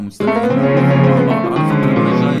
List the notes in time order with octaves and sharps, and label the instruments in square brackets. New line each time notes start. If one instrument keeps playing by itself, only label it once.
[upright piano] G#3
A3
A#3
B3
[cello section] C#3 F3 A#3 [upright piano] C4
[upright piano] C#4
C4
C#4
C4
B3
A3
F3
[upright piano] D#3 [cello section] F3 G#3 C#4
[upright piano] D3
C3
A#2
B2